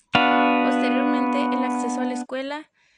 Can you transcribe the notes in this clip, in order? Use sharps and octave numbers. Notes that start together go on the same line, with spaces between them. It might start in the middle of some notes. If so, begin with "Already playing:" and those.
B3 D4 F#4 F5